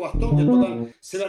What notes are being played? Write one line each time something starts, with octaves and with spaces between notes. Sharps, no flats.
E1
D3
B3
A#2